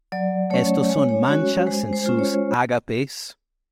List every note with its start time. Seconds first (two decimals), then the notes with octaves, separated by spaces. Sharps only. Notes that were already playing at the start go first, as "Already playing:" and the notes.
0.12 F#3 D5
0.50 A3 C#4 C#5
0.89 G#3 C#5
1.09 C#5
1.28 C#4 F#4 C#5
1.67 G#3 C5
1.93 C5
2.06 C#4 F4
2.19 C#5